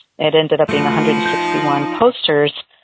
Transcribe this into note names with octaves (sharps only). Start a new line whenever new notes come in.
F3 A3 F#4 B4
D#4 G6